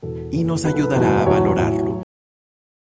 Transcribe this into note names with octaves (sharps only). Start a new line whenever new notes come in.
E1 E2 B2 A4
F#1 E2 E3
B1 B2 F#3 B4
A4
B4
F#1 E2 B2 F#3
E5
E2 B2 F#3 C#5
A1 A2 F#3 C#5
F#3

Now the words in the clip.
y nos ayudará a valorarlo.